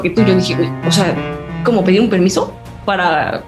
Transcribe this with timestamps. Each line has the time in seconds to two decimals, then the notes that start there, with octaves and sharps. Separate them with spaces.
0.17 B2
0.50 C3
0.83 E3
1.15 D3
1.48 E3
1.80 F#3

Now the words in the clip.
que tú. Yo dije, güey, o sea, como pedir un permiso para,